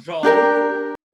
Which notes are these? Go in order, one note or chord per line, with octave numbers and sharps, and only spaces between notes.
D4 G4 A#4 G5